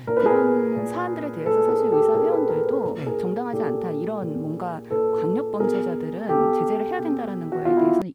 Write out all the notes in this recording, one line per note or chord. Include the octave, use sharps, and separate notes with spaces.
A#2 A#4
B4
G#4 A#4
A#2
A#2 A4 B4
G#4 A#4
G4 A4
A#2 G#4 A#4
A4 B4
G#4 A#4
A4 B4
A#2
G#4 A#4
A#2 G4 A4
A#2
A#2 A4 B4
B2 G#4 A#4
B2 G4 A4
B2
F#4
B2 F4
E4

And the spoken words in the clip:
그런 사안들에 대해서 사실 의사 회원들도 네. 정당하지 않다 이런 뭔가 강력 범죄자들은 제재를 해야 된다라는 거에 대해서는